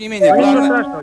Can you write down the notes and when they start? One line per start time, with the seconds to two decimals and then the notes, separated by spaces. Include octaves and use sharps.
0.20 D5
0.28 F#5
0.35 C#4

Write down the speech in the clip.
не менее, Но ничего главное... страшного,